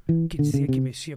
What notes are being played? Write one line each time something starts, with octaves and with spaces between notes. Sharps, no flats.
E3
D3
C#3
C3